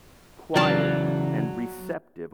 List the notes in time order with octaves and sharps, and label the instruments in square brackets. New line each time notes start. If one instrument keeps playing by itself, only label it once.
[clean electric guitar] C#3 E3 [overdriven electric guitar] F#3 [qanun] D5 F5 A5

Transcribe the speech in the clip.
quiet and receptive.